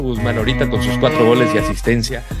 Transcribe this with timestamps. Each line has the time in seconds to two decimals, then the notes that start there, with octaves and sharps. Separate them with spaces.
0.15 G#2
0.44 B2
0.73 B2
1.03 D#3
1.32 D#3